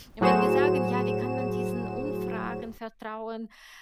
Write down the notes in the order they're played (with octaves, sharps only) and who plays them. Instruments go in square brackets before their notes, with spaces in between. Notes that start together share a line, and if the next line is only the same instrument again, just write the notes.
[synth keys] A2 F#3 F#4 G#4 C5 E7